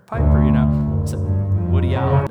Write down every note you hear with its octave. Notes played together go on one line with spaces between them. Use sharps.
D2
F#1
G2
F2
C#3